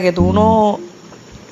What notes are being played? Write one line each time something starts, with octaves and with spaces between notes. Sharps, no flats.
F#2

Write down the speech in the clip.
que tú no,